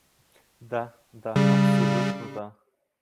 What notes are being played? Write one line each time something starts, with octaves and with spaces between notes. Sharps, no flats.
C#3 G3